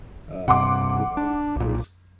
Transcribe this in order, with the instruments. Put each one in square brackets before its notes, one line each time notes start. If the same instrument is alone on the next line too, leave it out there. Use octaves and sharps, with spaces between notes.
[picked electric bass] G2 C3 [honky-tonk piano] F#5 C6 D6
[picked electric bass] D4
B1 A#2